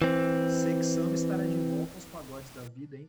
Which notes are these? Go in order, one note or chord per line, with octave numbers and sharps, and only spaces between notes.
E3 C4